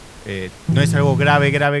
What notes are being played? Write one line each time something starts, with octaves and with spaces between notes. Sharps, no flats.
A2 E3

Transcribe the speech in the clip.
Eh, no es algo grave, grave,